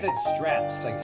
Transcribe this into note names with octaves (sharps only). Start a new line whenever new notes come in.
A#5
G#5
G1 D#5 G5
D5 F5
G1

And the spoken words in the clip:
said straps, like